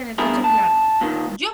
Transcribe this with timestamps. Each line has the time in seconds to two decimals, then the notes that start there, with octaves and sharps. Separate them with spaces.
0.18 G2 B2 E4 G#4 A#4
0.44 A5
1.01 A#2 D#3